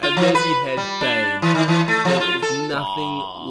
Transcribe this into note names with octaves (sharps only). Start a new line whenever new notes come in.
F4
F3
B4
G3
D4
E3
D#3
E3
A3
F3
F4
A4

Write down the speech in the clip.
And then you had Bane, and it's nothing Aw.